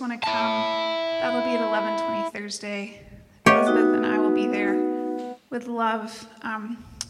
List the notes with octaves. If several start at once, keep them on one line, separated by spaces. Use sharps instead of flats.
E4 A5
A3 B3 G4 C#5 D#5
D#4 F#4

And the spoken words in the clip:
want to come, that'll be at 1120 Thursday. Elizabeth and I will be there with love um,